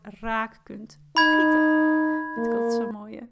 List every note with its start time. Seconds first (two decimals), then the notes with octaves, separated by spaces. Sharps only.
1.17 D#4 B5 G#6
2.37 A#3